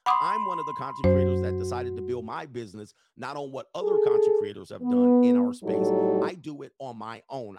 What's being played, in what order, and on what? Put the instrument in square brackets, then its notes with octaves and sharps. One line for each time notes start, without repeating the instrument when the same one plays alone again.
[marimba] F#5 D6 D#6 [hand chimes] B5 C6
[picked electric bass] F#2 [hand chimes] F#4 [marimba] C5
[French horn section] G#4 A4
B3
A2 F#3 G3 D#4 G4 A4